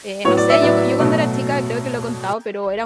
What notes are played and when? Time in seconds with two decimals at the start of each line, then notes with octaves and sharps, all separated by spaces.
0.25 A2 F#3 B3 C#5
0.37 D5
0.50 E5
0.62 A2 F#3 B3 D5
0.99 B2 F#3 A3